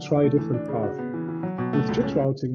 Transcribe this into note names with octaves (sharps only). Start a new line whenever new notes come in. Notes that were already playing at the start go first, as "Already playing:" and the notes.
Already playing: D3
E2
A3
E3
D4
C#3
F#4
B3
E3
E3
F#3
B2
A3
C#2
C#4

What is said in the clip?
try a different path. With JIT routing,